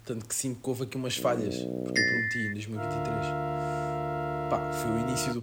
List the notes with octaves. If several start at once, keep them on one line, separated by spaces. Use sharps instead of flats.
B1
A6 A#6 C7
D2 D3 F4 A#4 E5 F5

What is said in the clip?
tanto que sinto que houve aqui umas falhas. Porque eu prometi em 2023. Pá, foi o início do